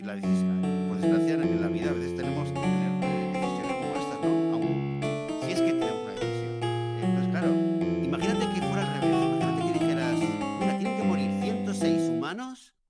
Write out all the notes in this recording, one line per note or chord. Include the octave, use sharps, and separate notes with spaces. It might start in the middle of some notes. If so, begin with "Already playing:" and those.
Already playing: G3
F#2
D3
E3
F2
F2
C#3
C#4
F#3 D4
D2 C4
C4
B3 C#4
C#4
C4
D3
C#4
E3
C#2
A3 D4
D#4
C3
E4
B3 A4
B4
A#2 A#4
A#2 G#4
F#3
E3
F2
G3 A4
A4
G#4
C#3 G4
G#4
E3 G4
F#4
G4
A1 F#4
F4
D#4
A1 E4
D4
D#4
G#2 D4
C#4
G3 C4
C4
G2
B3
E3